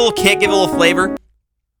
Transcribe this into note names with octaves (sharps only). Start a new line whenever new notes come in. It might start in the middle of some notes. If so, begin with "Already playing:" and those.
Already playing: G#4
F#4
D#4
C#4
C#4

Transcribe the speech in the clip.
little kick, give it a little flavor.